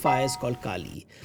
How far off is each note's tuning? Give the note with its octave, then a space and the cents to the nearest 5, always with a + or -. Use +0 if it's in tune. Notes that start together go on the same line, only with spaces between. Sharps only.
F#5 +0 A#5 +20 D#6 +20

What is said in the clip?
fire is called Kali.